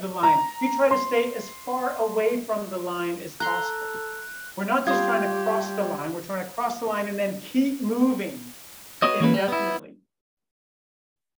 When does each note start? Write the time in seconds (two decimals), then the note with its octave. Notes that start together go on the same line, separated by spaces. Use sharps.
0.23 A#5
0.91 C6
3.40 A4 A#5 C6 F#6
4.87 G3 F4 G4 C6 D#6 G#6
9.02 B3 F#4 C#5 D#5
9.20 E3 A#3 C#4 B4
9.34 G3
9.48 B3 E4